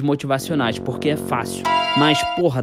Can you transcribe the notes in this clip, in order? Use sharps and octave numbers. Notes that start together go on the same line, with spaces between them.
F#1
E4 F5 B5 F6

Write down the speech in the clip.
motivacionais, porque é fácil. Mas, porra,